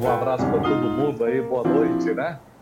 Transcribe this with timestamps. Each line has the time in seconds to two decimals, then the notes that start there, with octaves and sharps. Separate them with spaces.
0.03 F4 A4 B4 G5
0.39 C2 F2 G#2 D3 C#4 G4
0.63 G#2 D#4 F4 F5 D#6 G7
1.27 A#3
1.64 E3 F3 C4 D4 E4 G4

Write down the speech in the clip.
Um abraço para todo mundo aí. Boa noite, né?